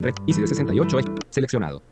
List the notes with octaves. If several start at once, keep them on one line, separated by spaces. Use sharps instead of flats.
G2
E3 A3
G2
E3 A3